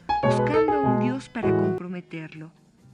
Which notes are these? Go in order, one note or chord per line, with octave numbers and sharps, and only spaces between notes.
G#5
B2 G#3 C#5
B4
A4
G#4
B2 G#3
A2 E3 G#3 F#4